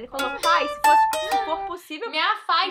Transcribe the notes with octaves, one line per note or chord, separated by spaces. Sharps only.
C#4
D5
A5
D#5
G4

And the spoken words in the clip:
Ele falou: Pai, se, fosse, se for possível, Me afasta.